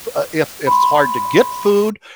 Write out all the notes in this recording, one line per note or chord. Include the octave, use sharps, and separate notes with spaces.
B5 C6